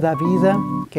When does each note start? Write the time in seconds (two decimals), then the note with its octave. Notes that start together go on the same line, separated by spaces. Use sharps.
0.14 C#6
0.25 D2 D3 F#3 B3 D4 B5
0.50 C#6